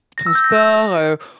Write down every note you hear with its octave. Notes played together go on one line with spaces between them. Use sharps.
A#6
E6
G6
A#6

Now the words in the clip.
ton sport euh,